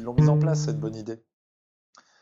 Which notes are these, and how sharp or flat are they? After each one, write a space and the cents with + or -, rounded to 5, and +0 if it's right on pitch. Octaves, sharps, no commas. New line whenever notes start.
D3 +45